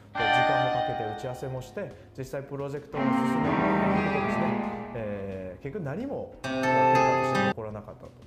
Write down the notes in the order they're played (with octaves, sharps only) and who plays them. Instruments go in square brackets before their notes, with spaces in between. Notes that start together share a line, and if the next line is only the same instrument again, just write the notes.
[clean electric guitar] D4 F4 D5 [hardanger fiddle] D#5 F#5 [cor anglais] G5
[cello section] C3 A#3 C4
E2 D#3 G3 A3 D#4
G4 G#4
A#2 G#3 A3
[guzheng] C3
A4
G#4
G3